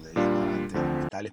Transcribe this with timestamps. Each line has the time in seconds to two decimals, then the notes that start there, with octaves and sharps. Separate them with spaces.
0.16 A#2 G3 D4 F4
0.74 D2 D3 F3 C4